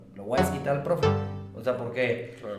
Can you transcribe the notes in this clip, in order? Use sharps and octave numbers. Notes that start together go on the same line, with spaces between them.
F2 D3 F#3 F#4
G2 D3 G3 A4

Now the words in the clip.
lo voy a desquitar al profe. O sea, porque,